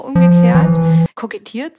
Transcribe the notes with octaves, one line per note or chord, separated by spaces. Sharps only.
F3
E3